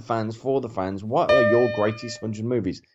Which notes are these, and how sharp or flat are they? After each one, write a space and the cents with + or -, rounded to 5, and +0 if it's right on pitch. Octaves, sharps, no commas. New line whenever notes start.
D5 +35